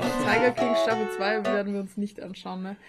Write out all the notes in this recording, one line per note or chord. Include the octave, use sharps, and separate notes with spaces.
B3 D4 C5
F4 F#4 A4 A#4
E4 F#4 G#4 C#5
F#4 A4
A3 B3 C#5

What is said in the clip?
Aber Tiger King Staffel 2 werden wir uns nicht anschauen, ne?